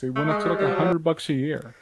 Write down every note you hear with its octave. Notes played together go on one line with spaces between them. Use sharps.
A3
G#3
G3
G3
F3
F#3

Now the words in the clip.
They went up to like a hundred bucks a year.